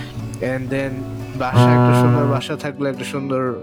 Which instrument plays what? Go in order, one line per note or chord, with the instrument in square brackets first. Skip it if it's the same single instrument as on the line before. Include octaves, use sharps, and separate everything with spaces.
[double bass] B2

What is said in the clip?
And then বাসা একটা সুন্দর বাসা থাকলে, একটা সুন্দর